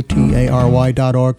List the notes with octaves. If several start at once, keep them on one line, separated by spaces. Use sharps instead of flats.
C#2 F3
E1
C#3
D#2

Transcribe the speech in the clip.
T A R Y.org.